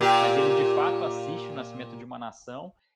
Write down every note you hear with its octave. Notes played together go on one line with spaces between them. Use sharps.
A#2 G4